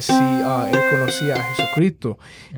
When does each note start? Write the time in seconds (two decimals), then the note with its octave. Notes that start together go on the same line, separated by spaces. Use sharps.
0.09 C4
0.73 C5
1.08 F#5
1.35 C6
1.59 F5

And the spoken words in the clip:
si ah, él conocía a Jesucristo.